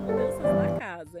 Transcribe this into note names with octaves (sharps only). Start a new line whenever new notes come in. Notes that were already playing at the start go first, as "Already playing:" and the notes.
Already playing: G1 G2 D3
A4
C5
G1 G2 E3 D5